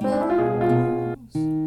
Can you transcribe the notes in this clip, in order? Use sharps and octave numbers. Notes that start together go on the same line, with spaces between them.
C4
D4
E4
F4
B2 G#4
G#4
B2
F4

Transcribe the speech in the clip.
Vamos